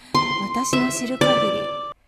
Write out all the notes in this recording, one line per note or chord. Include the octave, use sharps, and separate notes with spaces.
C6
E5
D5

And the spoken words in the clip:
私の知る限り、